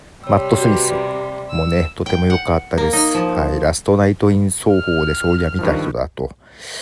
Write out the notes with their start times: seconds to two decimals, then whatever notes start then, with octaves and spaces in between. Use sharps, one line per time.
0.24 C3 G3 C#5 E6
0.58 F#4 B4
0.90 D5
1.50 E6
2.06 G5
2.30 F#5
2.78 A#3
2.93 D#4
3.14 F3
4.73 F6
5.59 G2 D#3 F3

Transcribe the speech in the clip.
マット・スミスもね、とても良かったです。はい。ラストナイト・イン奏法でそういや見た人だと。